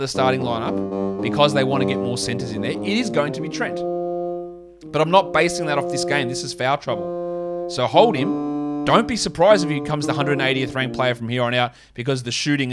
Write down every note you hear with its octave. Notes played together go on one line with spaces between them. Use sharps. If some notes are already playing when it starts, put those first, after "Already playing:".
G2
F2
G2
G2
G#2
G#2
G2
G2
F2
F2
G2
G#2
A#2
C3
D#3
D#3
F3
D#3
D3
F3
F3
F3
D#3
C3
D3
D3
D#3
F3
D#3
C3
D3
A#2